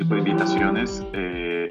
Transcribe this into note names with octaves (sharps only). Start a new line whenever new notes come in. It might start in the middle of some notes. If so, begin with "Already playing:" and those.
Already playing: E3
G4 B4
F#2 E4 G4
G3